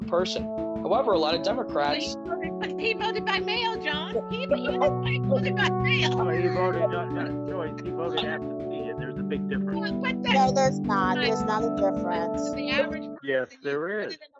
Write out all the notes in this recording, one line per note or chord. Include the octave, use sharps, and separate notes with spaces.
A3
A3
A3
E4
A3
C#4
E4
C#4
C#4
E4
C#4
A3
F#4
F#3
F#4
A4
F#4
F#3
F#4
F#4
A4
F#3
A4
F#3
B3
F#4
B2
B2
G3
F#4
F#4
B2
F#4
F#4
F#4
F#4
A4
A4
D4
D4
A4
A3
F#4
F#4
A3
D4
F#4
A4
D3
G3
G3
G3
E4
B3
B3
G3
D3
D3
B3
B3
A4
A3
D4
D4
A3
A4
D4
D4
A3
A3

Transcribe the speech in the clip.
in person. However, a lot of Democrats. But he voted, but he voted by mail, John. He, he, oh, oh, voted by mail. Well, he voted not, not choice. He voted absentee, and there's a big difference. But no, there's not. There's not a difference. To the average person, yes, there is.